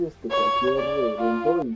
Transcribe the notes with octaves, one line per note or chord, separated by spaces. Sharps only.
C#5
D5
F4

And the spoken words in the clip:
este cualquier evento y